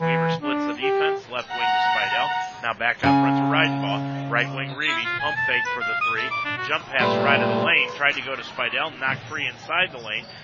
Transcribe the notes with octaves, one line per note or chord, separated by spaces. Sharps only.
E3
D4
G4
F#5 A#5
C#3 G#5
E4
F4
G#5
A5
A5
B4
F5
D#6
A4
D6
D4
F#4
A#2 G3 A3 B4 B5 C6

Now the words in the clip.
Weaver splits the defense, left wing to Spidell. Now back out front to Reidenbaugh. Right wing Reeby, pump fake for the three. Jump pass right of the lane. Tried to go to Spidell, knocked free inside the lane,